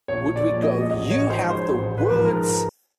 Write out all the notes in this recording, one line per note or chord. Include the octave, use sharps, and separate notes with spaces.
A#1 C#5
D5
A#2 F3 G#3
D#5
A1 D#5
C#5
G#2 F3 G#3 C5
C5
A1 C5
B4
G#2 F3 G#3
A#4